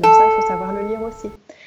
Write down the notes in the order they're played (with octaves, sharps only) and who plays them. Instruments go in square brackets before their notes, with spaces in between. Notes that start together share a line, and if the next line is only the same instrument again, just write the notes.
[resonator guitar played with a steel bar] A4